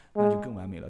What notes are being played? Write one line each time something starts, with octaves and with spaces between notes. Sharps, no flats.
G#3